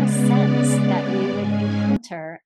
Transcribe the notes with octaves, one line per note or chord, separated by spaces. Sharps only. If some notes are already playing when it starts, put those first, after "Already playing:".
Already playing: C#3 G#3 B3 D5
D5
G#2 G#3 C#4 G#5